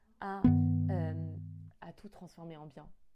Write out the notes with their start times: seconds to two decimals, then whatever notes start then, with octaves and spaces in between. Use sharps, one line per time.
0.44 G2 D#3 B3